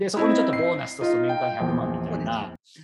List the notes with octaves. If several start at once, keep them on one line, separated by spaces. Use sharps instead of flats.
C4 D#4 E4
C7
D#4 F4 D#5
G5
A#1 E2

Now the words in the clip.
で、そこにちょっとボーナスとすと年間100万みたいな。